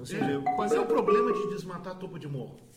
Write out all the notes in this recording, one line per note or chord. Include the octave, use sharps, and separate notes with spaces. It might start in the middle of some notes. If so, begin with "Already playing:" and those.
C#4
F#5
A#4
A#4
G#4
G4